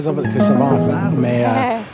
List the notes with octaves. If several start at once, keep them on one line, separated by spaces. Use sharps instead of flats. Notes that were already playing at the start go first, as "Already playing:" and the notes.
F#3
A2 G#5
G#3 D#5
B3
E3 G#4
A2
B2
A3